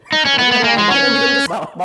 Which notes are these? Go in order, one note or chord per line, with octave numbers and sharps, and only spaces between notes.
D#4
C#4
B3
B3
A#3
G#3
C#4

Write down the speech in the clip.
Kalau tidak, bap- kita bikin kesal.